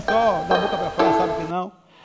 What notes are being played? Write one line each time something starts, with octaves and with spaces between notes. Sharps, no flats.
G5
D#5 G5
E4 A4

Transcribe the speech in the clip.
Só da boca para fora, sabe que não.